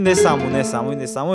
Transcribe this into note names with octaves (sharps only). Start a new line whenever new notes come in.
F#3
G#4
A#3
F4
A3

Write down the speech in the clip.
Не само, не само и не само.